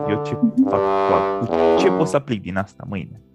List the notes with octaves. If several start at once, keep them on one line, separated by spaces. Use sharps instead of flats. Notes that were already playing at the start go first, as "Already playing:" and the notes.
Already playing: D3
G2
E2
F#2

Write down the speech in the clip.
Eu ce uh-huh. fac cu, cu ce pot să aplic din asta mâine?